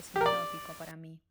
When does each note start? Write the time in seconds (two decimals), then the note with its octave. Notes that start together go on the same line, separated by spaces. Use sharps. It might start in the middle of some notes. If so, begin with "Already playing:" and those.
0.16 G4
0.21 A#4
0.26 D5